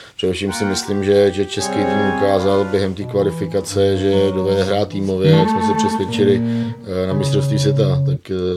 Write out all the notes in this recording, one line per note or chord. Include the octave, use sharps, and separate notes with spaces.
A#3 F4 A#4 F#5 G5
G4
C3 G3 C4 G#4 C#5 G#5
F#3 D4 F4 B4 F5
B2
E3
G2
F#3
G2
E3
A3
A#2
C#3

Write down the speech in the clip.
především si myslím, že, že český tým ukázal během té kvalifikace, že dovede hrát týmově, mm. jak jsme se přesvědčili na mistrovství světa, tak eh,